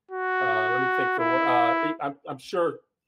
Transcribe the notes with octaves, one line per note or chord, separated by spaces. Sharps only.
F#4
E4